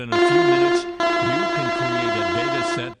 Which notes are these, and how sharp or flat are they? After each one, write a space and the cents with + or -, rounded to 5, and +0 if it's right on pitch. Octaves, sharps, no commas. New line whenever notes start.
F4 -5
F4 -45